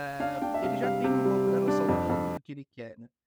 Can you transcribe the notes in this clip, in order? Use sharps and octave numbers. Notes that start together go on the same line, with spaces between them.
D4 F5
D4 G5
E5
C3 F5
G3 F5
C3
G3
G3
D4
F2
F2